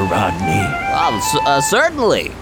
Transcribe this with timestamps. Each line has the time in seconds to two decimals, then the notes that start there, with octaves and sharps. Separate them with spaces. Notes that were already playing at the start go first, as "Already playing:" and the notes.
Already playing: A5
0.40 G5
0.61 F5
0.71 F5
0.82 G5
1.03 B5
1.23 A5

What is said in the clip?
Rodney? Well, c- uh, certainly.